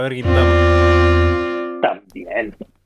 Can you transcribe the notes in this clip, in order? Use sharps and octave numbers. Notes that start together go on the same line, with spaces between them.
E2 C4 F4 D5